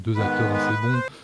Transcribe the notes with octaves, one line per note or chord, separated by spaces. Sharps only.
G#2 D#3 G#3 B3 B4
B4
C5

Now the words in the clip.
deux acteurs assez bons,